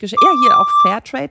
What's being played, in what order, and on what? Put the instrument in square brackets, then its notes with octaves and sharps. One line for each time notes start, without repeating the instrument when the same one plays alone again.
[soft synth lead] D6